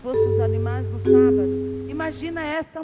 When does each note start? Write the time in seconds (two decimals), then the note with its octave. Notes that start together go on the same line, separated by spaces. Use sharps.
0.14 G2 A4
1.05 C4 F#4 G#4